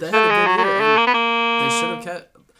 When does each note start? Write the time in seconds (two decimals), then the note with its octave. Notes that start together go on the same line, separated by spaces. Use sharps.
0.13 A3
0.30 G#3
0.47 F#3
0.58 F#3
0.64 G3
0.80 A3
0.97 A#3
1.07 B3
1.14 A#3